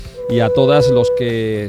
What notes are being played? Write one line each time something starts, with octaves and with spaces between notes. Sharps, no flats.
B4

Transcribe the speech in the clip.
y a todas los que